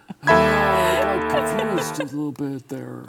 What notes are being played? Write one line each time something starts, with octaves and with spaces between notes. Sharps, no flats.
D#2 A4 E5 B5 G#6